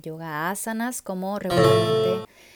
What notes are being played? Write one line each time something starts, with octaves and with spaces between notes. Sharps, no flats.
F3
A2
A3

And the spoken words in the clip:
yoga asanas como regularmente